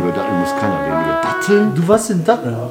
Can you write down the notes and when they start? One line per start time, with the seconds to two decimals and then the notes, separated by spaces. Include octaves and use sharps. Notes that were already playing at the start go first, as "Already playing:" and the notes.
Already playing: C#4
0.90 E4
1.24 F#4